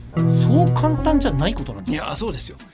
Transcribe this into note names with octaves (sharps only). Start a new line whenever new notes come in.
B2 E3
F1 C#4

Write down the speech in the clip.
そう簡単じゃないことなんですいやそうですよ。